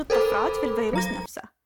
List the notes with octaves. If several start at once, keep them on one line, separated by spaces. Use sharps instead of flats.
A4 A#4 C5 B5 D6
F#3 A#5 A#6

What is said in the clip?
الطفرات في الفيروس نفسه.